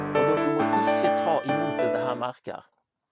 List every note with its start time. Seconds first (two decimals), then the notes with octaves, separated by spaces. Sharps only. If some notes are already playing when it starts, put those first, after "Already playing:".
Already playing: G1 G2 D3
0.15 A4 D5
0.37 E4 A4
0.59 A2 A3 D4 G5
0.73 A5
0.87 D5 G5
1.04 D5 G5
1.49 A2 A3 D4 D5 G5
1.79 B4 E5